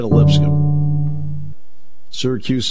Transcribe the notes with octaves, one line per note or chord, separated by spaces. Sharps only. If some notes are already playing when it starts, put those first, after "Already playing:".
F#2 D3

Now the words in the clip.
of Lipscomb. Syracuse